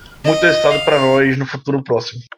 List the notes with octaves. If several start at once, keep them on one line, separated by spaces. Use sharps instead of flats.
D#5
F5